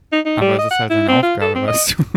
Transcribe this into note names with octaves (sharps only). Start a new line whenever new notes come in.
D#4
D#4
G3
D#5
F#5
E4
C4
F4
A4
C4
D#5